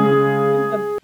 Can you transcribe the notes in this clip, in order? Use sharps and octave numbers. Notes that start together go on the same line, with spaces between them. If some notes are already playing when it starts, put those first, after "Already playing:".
Already playing: C#3 G#3 G#4